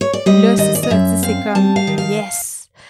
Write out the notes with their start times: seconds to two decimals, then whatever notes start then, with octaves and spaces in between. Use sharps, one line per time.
0.01 C#5
0.13 D5
0.26 G3 D#5
0.58 D#3 D#5
0.75 D5
0.83 D#5
0.90 F#2 E5
1.23 C4 F5
1.55 G3 A5
1.76 F5
1.87 D#3
1.98 F5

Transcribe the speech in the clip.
là, c'est ça, tu sais, c'est comme yes,